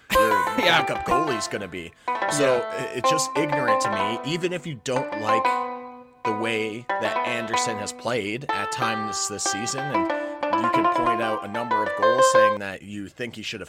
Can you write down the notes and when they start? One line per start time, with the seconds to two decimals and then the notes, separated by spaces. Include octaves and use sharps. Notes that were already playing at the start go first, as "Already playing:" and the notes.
0.15 C5
0.31 B4
0.47 A4
0.63 A4
0.79 G4
0.95 G4
1.11 F4
1.27 A3
2.08 B3
2.15 A3
2.22 G3
2.28 A3
3.04 C4
3.36 D4
3.52 D4
3.68 C4
3.85 G3
3.92 A3
4.00 B3
4.96 D4
5.12 D4
5.29 C4
5.45 B3
6.25 B3
6.89 G3
7.05 A3
7.16 B3
7.27 A3
7.53 B3
8.49 A4
8.82 G4
9.46 G4
9.78 G4
9.94 E4
10.10 D4
10.43 D4
10.53 E4
10.64 F4
10.74 E4
10.84 F4
10.95 E4
11.06 F4
11.22 G4
11.54 A4
11.71 B4
11.86 D5
12.02 C5
12.18 C5
12.35 C5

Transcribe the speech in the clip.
your yeah. backup goalie is going to be. So yeah. it's just ignorant to me, even if you don't like the way that Andersen has played at times this season, and you can point out a number of goals saying that you think he should have